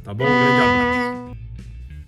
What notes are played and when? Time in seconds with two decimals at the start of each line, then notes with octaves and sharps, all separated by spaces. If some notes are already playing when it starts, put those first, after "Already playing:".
0.23 B3